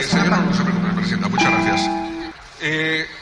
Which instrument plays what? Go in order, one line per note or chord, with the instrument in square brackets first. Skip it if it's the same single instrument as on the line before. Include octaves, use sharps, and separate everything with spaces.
[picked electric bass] F3 G3 A#3
[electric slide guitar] E4 G5 G#5